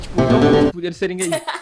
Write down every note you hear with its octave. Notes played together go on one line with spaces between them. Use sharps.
C3 G#3 C4 G4
B2
D3
D3